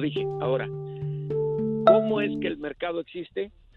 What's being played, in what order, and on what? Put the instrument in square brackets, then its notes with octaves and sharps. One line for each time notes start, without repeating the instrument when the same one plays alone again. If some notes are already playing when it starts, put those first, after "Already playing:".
Already playing: [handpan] D3
G4
D3
D3
D3
A4
A3
[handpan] A3 [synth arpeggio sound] E5
[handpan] D4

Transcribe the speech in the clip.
dije. Ahora, ¿cómo es que el mercado existe?